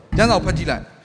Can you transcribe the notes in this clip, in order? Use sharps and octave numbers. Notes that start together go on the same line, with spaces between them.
C3 D#3
C3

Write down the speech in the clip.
ကျမ်းစာဖတ်ကြည့်လိုက်